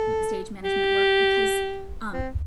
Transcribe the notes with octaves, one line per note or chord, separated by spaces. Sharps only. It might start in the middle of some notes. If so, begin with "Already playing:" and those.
Already playing: A4
G4
C4